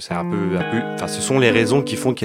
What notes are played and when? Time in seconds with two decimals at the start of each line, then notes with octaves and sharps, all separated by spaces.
0.11 F3
0.60 D#3 G#3 F#5 G#5
1.50 D3 B3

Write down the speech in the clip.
c'est un peu un peu enfin ce sont les raisons qui font qu'il